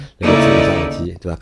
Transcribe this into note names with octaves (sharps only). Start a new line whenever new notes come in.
D#2 C#3 A3 D#4 E4 D5